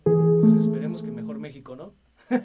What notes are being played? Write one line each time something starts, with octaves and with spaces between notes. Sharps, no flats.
E3 G#4
A3